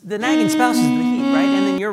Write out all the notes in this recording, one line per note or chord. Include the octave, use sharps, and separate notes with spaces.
D#4
B3
C#4